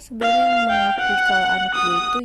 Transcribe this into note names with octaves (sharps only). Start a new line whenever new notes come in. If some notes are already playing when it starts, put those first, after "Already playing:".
F5
G5
F#5
D#6